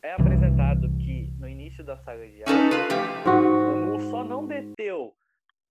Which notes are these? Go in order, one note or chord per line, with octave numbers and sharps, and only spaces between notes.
C2 C3 E3
C#4 D#4 A4 B4
F4 B4
F3 A3 G4
G#2 F#4